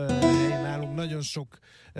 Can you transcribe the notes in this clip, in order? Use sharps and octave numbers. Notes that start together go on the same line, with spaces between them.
B3
E4
B3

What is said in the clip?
helyen állunk. Nagyon sok